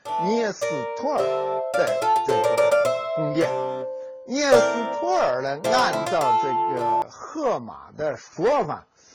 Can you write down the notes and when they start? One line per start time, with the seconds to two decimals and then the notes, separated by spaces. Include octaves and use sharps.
0.05 E3 A3 D4
0.61 A#4 D5
1.18 D3 G3 A#3 D4 C5 E5
1.74 D5 F5
1.87 C5 E5
2.02 F4 A4
2.16 F4
2.29 A2 G3 C4 F4 A4
2.44 A#4 D5
2.58 A#4 D5
2.71 D5 F5
2.85 C5 E5
3.41 C3 G3 D4
4.52 E3 A3 C4 A#4 D5
5.64 D3 F3 C4 E4 G4
5.78 F4
5.93 E4
6.06 F4
6.21 F4 A4
6.77 D3 A3 D4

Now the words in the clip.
涅斯托尔的这个宫殿。涅斯托尔呢？按照这个荷马的说法，